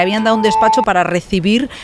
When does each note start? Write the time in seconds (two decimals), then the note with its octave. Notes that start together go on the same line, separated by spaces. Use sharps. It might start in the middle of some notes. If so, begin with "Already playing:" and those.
Already playing: A3
0.18 A2
0.45 A3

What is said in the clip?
habían dado un despacho para recibir